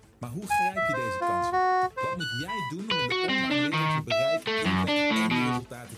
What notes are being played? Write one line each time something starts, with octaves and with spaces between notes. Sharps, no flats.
G#5
E5
C5
F4
F#4
C5
F#6
B5
B4
F#4
C4
D4
D#3
E5
A3
F#2
D4
A2
B2